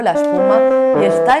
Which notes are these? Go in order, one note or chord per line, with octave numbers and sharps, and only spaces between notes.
D4
C4
C4
D3
E3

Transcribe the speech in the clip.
la espuma y está